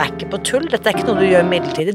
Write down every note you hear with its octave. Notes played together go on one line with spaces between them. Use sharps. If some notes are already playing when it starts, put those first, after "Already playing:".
Already playing: D#2 C#3 F3 A3 G4 A4
F2 D3 F#3 F4 G4
E4 F#4
D#4 F4